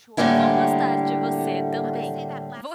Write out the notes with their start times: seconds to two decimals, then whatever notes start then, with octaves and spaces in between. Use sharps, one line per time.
0.17 A2 D3 G3 A#3 E4 G#5